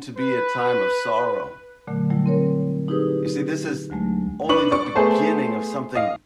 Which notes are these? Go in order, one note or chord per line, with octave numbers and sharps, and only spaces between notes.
B4
A#2 D3 F#3 A3
F#3 G3 A3 E4
C4 A#4 C#5
D#4 E4 G4 G#4 B4 D#6
D2 F#3 G#3 A3
D4 B4 C#6 F#7
D5 C#6
A3 B3 G#4 C5 A5
D#5 F5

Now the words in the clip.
to be a time of sorrow. You see, this is only the beginning of something